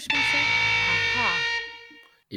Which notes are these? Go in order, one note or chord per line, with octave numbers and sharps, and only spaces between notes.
A#4 A5